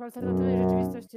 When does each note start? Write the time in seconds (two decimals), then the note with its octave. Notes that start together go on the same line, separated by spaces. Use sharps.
0.20 B1 F#2